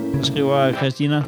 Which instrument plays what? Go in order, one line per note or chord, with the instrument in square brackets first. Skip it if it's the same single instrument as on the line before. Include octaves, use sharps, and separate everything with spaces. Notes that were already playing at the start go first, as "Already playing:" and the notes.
Already playing: [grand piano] A2 E3 A#3 C#4 E4
[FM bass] C#3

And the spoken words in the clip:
Så skriver Christina,